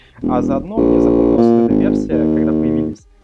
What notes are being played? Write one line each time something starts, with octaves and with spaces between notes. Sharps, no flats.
E1
A#1
A#2
G#1
D#2